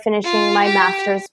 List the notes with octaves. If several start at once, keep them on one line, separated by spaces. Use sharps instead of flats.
F4
G4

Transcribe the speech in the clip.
finishing my master's